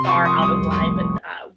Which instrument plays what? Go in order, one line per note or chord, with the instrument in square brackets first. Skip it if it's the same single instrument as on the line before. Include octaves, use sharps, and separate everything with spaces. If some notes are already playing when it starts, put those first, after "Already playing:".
Already playing: [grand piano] C3 [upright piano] C6
[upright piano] C#6
[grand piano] F3
[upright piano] D#6
[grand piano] C2
[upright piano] D#6
[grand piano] F2
F1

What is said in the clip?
far out of line with uh,